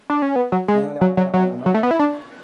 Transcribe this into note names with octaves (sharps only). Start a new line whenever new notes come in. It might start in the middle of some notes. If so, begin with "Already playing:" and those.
D4
C#4
B3
F#3
G#3
F#3
F#3
F#3
F#3
A3
B3
E4
D4